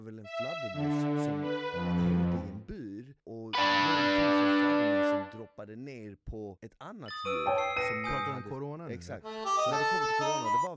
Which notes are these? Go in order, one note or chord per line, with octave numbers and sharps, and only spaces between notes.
E5
D3
B4
F2
D4 B4
D#6 A6 F#7
B4 G#5 C#6 E6 D7 D#7
C#5 G5 A5
E6 C7
B4 D#5 A#6 C#7 D#7
G#5 D#6 G6
A3
G4
D#5
A4
A4
D#4
B5